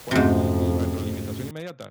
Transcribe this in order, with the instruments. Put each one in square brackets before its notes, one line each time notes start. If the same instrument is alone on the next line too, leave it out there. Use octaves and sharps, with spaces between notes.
[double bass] F2 [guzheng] G#2 C3 [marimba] A3 C#4 F#4